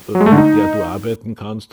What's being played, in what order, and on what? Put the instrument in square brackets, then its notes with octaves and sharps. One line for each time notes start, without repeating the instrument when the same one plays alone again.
[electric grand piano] F#3
G#3
A3
D3
D#4